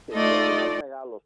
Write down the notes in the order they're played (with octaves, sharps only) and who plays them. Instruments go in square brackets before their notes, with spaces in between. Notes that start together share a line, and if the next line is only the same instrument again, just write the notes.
[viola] A3 D5 [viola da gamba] D#4 F4 D#5